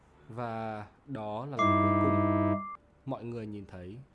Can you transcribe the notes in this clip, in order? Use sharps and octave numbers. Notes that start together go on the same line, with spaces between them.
G2 D#4 E4 D6 C7